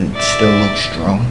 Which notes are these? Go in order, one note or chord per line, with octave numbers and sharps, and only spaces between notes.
D5 E5